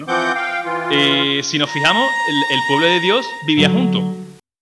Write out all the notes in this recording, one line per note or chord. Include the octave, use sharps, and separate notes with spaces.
E3 F3 C4 F#5 D6 G6
F5 G5
E3 F4
A#5
D3 F#3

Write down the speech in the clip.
¿no? Eh, si nos fijamos, el, pueblo de Dios vivía junto.